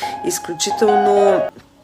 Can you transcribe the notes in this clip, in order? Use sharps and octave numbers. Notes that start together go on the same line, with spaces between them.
G#5
G#5
F#5
E5
D#5
C#5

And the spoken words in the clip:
Изключително